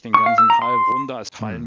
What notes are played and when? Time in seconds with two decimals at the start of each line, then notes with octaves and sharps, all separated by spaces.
0.14 C#6
0.26 F5
0.38 E6
0.50 A#5
0.62 C6